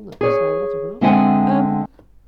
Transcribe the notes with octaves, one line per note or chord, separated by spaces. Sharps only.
G#4 C#5
D3 G#3 C4 E5 F#5 G#5